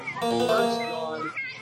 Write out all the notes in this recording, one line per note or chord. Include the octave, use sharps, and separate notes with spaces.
A#3
A#2
B3
A3
A#3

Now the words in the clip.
1 John